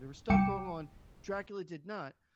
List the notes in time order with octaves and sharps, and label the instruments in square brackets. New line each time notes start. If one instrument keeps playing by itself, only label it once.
[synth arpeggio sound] C2 G5 D6 C#7 E7